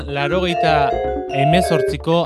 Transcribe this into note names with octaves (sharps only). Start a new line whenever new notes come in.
F4
A4 A#4 E5 F5
G#4 C5 F#5
F#4
E5 F5
G4 G#4 C#5 D#5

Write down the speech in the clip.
larogeita emezortziko